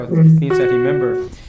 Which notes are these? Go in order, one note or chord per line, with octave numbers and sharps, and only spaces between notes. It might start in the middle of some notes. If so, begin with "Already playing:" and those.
F#4